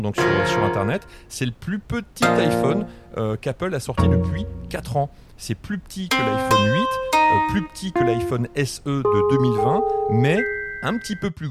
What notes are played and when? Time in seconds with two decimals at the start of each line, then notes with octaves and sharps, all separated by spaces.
0.18 D2 C#3 F3 D#4 F4 A#4 G#6
2.22 A#2 F3 D#5 F5
3.98 B1 F2 A#4 C#5
6.11 C4
6.51 C5
7.13 D#4
7.96 F4
9.05 G#4 C6
9.57 A4 G5
10.37 G6 B6 C7